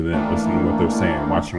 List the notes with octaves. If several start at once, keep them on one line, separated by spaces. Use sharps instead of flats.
D#3 E3 A3 A#3 D4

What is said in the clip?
them listening to what they're saying watching